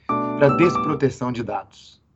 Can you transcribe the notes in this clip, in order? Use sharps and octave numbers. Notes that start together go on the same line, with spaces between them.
B2 A3 D4 D6
A2 G3 B3 E6
D6
D6